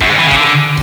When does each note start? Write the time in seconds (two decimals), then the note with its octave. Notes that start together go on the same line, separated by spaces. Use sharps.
0.02 F#2
0.10 G#2
0.19 E3
0.27 C#3
0.36 D3